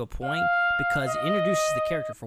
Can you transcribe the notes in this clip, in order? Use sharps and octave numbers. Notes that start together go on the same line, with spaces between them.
F5
D#5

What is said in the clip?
a point because it introduces the character for